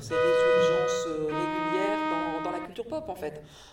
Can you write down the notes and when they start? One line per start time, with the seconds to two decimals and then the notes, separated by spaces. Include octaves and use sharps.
0.10 B4 D#5
1.30 D#4